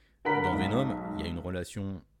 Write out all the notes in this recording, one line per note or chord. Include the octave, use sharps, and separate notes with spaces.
D3 A#4 F#5 B5 B6
B1 G#2